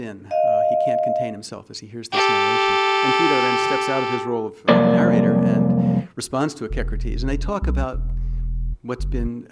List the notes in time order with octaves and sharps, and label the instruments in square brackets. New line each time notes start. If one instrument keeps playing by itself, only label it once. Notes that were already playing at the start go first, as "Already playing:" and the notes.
[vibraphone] D#5 F5
[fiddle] G4 A4
[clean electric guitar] C2 F2 F#3 A#3 D5
[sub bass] E1
B1
E1
F#1